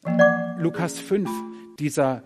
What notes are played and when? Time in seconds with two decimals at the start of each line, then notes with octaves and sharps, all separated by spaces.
0.05 E3 F3 A#3
0.19 D5 F#5 D6
0.74 C#4 G#4
1.25 A3 F4 B5